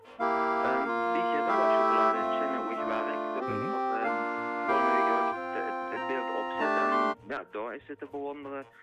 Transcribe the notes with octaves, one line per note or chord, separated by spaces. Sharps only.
A#3 E4 G4 F5
A#3 F4
A3 E4 G4 E5
A3 C4 F4
A3 D4 F4
C4 G4
A#3 D4 F4 F5
A#3 E4 G4 G5
C4 F4
C4 F4 A#5
A3 D4 G4 A5
C6